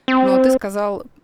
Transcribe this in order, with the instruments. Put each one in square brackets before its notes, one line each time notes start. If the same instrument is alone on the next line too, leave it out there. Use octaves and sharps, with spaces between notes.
[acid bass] C4